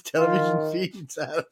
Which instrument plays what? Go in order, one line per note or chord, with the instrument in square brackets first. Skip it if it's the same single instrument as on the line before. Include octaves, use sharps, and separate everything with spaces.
[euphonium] D#3 [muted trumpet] F4